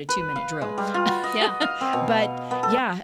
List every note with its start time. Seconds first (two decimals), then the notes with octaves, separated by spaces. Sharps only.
0.09 B4
0.36 F5
0.61 G#3
0.78 G3
0.94 F4
1.07 F#4
1.24 D#5
1.62 F5
1.81 C4
1.93 B2
2.51 B3
2.63 A4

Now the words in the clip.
a two minute drill. Yeah. but yeah,